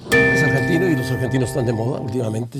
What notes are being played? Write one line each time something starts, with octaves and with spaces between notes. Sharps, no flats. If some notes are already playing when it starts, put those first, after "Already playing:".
C3 A#4 A6 D7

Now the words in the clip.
Es argentino y los argentinos están de moda últimamente.